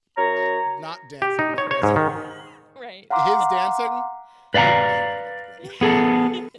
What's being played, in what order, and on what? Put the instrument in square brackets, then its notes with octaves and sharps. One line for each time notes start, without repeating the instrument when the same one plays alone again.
[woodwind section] F#2 C#5 A#5
[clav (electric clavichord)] G4
D#4
C#5
C#5
G#2
D#3
[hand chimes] F5 F#5 A#5 C6 D6
[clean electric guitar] B4 D5 F5 G5 A#5
B3 G#4 A4